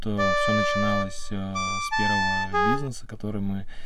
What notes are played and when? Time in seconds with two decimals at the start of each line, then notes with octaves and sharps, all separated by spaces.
0.18 D5
1.55 D6
1.92 A5
2.53 G#4